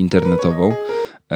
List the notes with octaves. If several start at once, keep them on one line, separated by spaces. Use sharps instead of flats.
A#4
B4
C#5
D#5
G#4
A#4